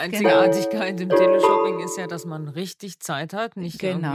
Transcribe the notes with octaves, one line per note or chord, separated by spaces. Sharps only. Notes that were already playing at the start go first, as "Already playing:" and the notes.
E4 A4 C#5 F#5 G#5
D#4 F4 G4 A4 C#5 D5
G4 A4 A5 B5 D#6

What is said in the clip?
Einzigartigkeit genau. im Teleshopping ist ja, dass man richtig Zeit hat, nicht genau.